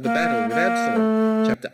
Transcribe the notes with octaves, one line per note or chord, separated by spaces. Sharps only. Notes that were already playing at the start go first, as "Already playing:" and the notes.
A#3
A#3
A3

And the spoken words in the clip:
the battle with Absalom, chapter